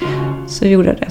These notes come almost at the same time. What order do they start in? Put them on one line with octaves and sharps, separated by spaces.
F4 C#3 F#4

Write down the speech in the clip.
Så gjorde det.